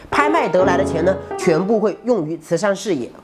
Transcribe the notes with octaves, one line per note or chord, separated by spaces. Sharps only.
G4
G#4
G4
A#4
F1 E2 C#3 F#3 A3 G#4
G4
F#4
G4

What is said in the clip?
拍卖得来的钱呢，全部会用于慈善事业。